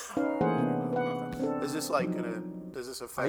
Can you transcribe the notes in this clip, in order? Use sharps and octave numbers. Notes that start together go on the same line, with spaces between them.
C#4 D#4 B4 F5
E3 A3 A#3 G#4 C5 F#5
C3 B3 D4
B4 F#5
C4 D4 A4
F3 F#3 D#4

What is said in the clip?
Is this like gonna? Does this affect?